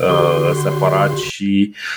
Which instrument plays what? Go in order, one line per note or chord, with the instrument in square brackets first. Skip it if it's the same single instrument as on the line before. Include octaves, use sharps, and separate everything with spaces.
[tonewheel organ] D3 F#4 G4 C6